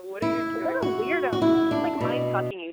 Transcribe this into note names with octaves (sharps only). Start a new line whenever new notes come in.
E4
F#4
F#4
E4
D4
B2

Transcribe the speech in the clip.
What are you doing?" What a weirdo. He's like mind fucking you.